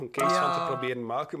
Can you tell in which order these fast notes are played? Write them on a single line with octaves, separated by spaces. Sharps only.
D#6 E5 C#6 G5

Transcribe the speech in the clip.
een case Ja. van te proberen maken.